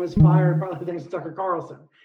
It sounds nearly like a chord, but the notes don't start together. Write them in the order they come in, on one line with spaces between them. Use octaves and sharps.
G#3 D#3 E3